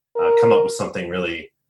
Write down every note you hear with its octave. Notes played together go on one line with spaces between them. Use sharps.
A#4